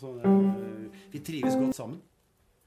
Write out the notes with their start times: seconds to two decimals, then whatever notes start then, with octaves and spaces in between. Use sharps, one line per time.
0.24 G3
1.43 C4